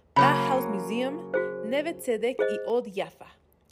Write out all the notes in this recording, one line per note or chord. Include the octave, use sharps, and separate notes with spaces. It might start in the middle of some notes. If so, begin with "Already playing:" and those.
C#3 F#3 A#3 C#5 B5
F#4 G#4 C5
G#4 C5 D#5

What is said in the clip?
Bauhaus Museum, Neve Tzedek y Old Jaffa.